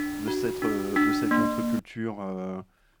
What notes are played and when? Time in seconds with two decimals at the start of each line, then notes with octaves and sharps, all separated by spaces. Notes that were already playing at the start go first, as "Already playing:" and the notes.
Already playing: D4
0.28 F#4
0.62 D4
0.96 D4
1.31 A#3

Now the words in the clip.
cette, de cette contre-culture